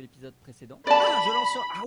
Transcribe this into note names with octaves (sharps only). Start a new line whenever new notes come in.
D5 A5 B5